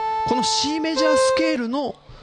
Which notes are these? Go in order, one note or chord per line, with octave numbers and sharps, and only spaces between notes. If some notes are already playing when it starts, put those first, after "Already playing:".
Already playing: A4
C5